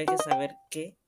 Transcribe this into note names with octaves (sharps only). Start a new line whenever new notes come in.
F#4
D#5
G5